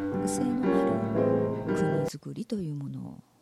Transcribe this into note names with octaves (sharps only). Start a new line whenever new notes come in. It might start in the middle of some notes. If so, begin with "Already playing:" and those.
Already playing: G2
D3 G3
D3
G3 A#3 C#4 F4
A2
E3 G#3 C4
C3
D#3 G3
E3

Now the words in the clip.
性のある国づくりというもの